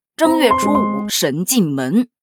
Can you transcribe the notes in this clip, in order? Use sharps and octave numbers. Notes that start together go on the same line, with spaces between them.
C4 A#5
C6
G#3
C6